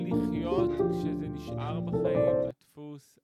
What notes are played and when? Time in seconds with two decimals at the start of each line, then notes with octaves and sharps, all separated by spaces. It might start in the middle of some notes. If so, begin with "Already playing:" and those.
Already playing: D3 F3 A#3
0.11 D2 A#3
0.34 D2
0.51 G4
0.57 D3 F4
0.79 F3 G4
1.02 D2
1.25 D2
1.47 A#2
1.69 F3
1.92 C2 A4
2.05 C5
2.15 C2 D5
2.27 C5